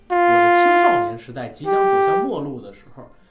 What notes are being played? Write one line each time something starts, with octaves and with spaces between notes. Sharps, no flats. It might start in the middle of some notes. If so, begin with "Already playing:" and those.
F4
G4